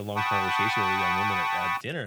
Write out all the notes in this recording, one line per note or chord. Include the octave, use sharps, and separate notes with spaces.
F#5 G5 A5 B5 C#6 D#6